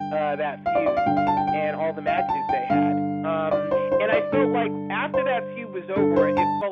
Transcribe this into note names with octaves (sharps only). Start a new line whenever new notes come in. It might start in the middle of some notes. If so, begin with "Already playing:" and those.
Already playing: G2 D3 G5
F5
D5
D5
F5
G2 D3 G5
F5
A5
G5
G5
F5
G5
A5
G5
G2 D3 F5
D5
C5
C5
D5
G2 D3 A4
C5
G2 D3 A4
C5
A5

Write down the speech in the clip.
uh, that feud and all the matches they had. Um, and I felt like after that feud was over, it felt